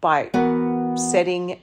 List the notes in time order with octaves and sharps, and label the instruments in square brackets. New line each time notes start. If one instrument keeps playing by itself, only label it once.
[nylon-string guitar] E3 B3 F#4 A#4 F#5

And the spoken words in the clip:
by setting